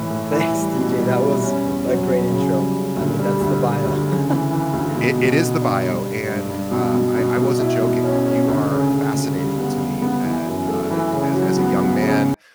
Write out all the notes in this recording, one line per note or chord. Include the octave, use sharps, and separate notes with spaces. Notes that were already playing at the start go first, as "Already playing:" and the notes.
Already playing: A2 E3
A2
E3
G3
B2
G3
G3
C#4
E2
F#3
F#3
C#3
G3
C#3
D2
G3
D2
G3
D2
C#3
E3
E3
D2
B2
B2
B2
D4
G3
G2
G2
G2
B2
B2
B2
B2
E4
B2
C#4
C#4
D2
C#3
C#3
D2
G3
B3
G3
B3
E3
F#2
A3
E3
C#3
F#3
B3
B3
C#3